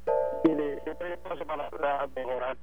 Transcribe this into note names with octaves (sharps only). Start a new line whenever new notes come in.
A#4 C5 D5 E5 A5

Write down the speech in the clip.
Mire, siempre hay espacio para, mejorar.